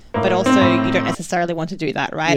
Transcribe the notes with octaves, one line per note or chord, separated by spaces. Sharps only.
A2 A#3
C4
A2